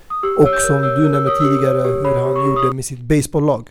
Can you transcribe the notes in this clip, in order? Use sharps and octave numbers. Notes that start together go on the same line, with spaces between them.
D#6
G4 E6
C#5 E6
G6
A#4
C#5 E6
A#4
E6
C#5 D#6
G4 E6
C#5
G4
C#5 B5
G4
C#6
G4
D#6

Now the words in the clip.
och som du nämnde tidigare hur han gjorde med sitt baseballlag.